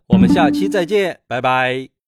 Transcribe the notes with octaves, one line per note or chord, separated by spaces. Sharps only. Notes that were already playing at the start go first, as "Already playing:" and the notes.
F#3
B3
D4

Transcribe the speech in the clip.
我们下期再见，拜拜。